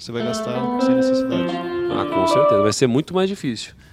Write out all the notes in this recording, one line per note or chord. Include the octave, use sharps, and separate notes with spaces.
A3
B3
C4
F3
F4
D3
E4
D5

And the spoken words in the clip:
Você vai gastar sem necessidade. Ah, com certeza. Vai ser muito mais difícil.